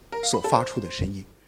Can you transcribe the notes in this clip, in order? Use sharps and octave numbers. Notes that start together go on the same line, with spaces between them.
A#4
F5
B5
A4
C5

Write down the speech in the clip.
所发出的声音，